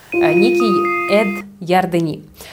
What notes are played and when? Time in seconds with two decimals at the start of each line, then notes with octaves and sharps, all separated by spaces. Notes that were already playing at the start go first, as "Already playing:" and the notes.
0.12 F4 D#7
0.37 D#7
0.60 D#6
0.85 C7
1.08 C7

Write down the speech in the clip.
э, некий Эд Ярдени.